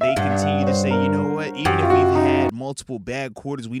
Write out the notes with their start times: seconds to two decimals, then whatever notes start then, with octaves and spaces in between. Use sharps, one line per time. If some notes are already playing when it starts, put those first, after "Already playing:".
0.01 E5
0.08 F5
0.16 G2 F#5
0.42 F#5
0.62 C#5
0.67 C5
0.91 A#4
1.65 F#2 G4
1.83 F4
1.90 F#4
2.15 D#4